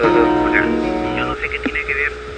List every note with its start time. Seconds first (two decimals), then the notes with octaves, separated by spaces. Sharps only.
0.03 F#3 D#4 F4
0.23 B2
0.43 B2
0.64 A#3
0.84 F#3
1.04 B2